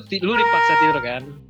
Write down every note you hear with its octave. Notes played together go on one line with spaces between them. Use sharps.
A#4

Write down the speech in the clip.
ti- lu dipaksa tidur kan?